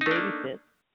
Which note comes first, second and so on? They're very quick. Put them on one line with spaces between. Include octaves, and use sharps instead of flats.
D#4 A3 D4 A#3